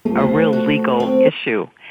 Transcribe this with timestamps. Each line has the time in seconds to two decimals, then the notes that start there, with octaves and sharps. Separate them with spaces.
0.05 F3 A3
0.53 F#4
1.00 C4